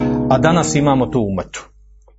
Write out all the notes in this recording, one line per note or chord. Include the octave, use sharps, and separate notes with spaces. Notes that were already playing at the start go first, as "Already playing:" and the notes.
Already playing: C#2 B2 G#3 D#4
D#3 A#3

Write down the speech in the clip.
A danas imamo tu umetu.